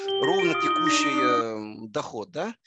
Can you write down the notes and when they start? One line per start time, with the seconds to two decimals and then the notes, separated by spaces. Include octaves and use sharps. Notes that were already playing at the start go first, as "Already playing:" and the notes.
Already playing: G4
0.08 G7
0.24 A#6
0.39 F4 D7
0.55 F4 D#6
0.62 D#4
0.71 G7
0.86 D4 A#6
0.98 D#4 D7
1.10 D4
1.18 D#4 D#6